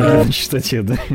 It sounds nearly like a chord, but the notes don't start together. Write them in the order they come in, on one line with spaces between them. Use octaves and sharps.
D#5 D4 A#4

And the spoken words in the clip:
определенной частоте, да?